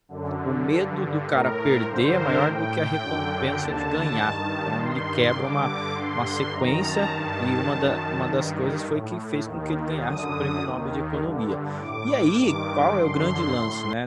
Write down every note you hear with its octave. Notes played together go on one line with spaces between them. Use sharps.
F#2 D3
G2 D3
A2 A#4
A#4
G2 D3 C5
A#4
A2 G5
F#2 D3
D#2 D3 A5
G2 D#3
G2 D#3 C6
G2 D3 D6
G2 D3 C6
F#2 D#3 A#5
A5
G2 D#3 A5
F#2 D#3
G2 D#3
A2
D#2 D#3
F#2 D3 D#6
D#2 D#3
G2 D3
A2 D6
G2 D#3
F#2 D3 C6
A2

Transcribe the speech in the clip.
o medo do cara perder é maior do que a recompensa de ganhar. Então, ele quebra uma, uma sequência e uma, da, uma das coisas foi que fez com que ele ganhasse o Prêmio Nobel de Economia. E aí, qual é o grande lance? Né?